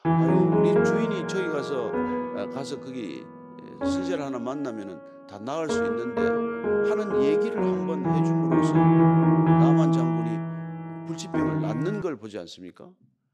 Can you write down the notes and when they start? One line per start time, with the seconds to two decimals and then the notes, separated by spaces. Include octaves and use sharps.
0.05 E3
0.28 F#3
0.52 G#3
0.76 A#3
1.93 B3
3.81 C#4
5.69 A#3
6.17 A#3
6.64 G#3
7.10 G#3
7.58 F#3
8.04 E3
8.51 D#3
8.75 E3
8.99 E3
9.22 D#3
9.46 E3
11.34 D#3